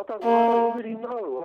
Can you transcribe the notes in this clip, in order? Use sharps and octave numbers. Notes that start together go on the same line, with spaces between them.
A#3